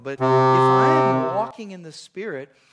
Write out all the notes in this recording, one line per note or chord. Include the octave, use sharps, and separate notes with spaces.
C3